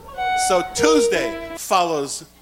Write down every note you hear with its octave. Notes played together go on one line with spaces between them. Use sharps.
F#5
A#4
E4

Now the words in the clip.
So Tuesday follows